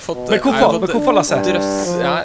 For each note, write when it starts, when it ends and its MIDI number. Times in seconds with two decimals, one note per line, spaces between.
0.13 0.40 47
0.46 0.80 57
0.95 1.22 62
1.29 1.84 43
1.85 2.16 53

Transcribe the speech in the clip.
fått Men hvorfor, fått men hvorfor Lasse? Drøss ja,